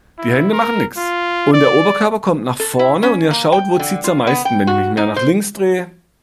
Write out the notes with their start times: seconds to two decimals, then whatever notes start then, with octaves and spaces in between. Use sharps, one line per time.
0.19 E4
0.52 A#4
0.97 F4
1.54 D5
2.60 A4
2.79 E4
3.03 C#4
3.31 A#3
3.52 G5
3.79 D3
4.04 F4
4.27 B3
4.45 G5
4.67 F#4
4.97 D#4
5.16 C5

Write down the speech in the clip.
Die Hände machen nichts. Und der Oberkörper kommt nach vorne und ihr schaut, wo zieht es am meisten. Wenn ich mich mehr nach links drehe,